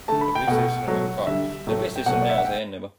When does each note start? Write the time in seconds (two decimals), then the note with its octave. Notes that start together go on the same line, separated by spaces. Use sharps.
0.08 D3 A3 A5
0.21 B5
0.35 G5
0.48 B2 A3 F#5
0.88 B2 F#3 A3
1.27 D3 G3 E5
1.67 A2 F#3 A3
1.96 G5
2.06 B2 F#3 A3 F#5
2.22 D5
2.30 E5
2.38 F#5
2.45 G5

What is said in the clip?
ja Playstationil on ka vist. no PlayStation on hea, sai enne juba.